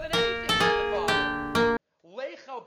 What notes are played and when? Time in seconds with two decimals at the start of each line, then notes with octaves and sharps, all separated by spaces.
0.13 A#3 A#4
0.49 A4
0.60 A#3 G#4
1.08 D3 G4
1.55 A#3